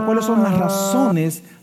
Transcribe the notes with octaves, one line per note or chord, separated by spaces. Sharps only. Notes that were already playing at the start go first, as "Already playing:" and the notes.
Already playing: A3
G3
F#3
G3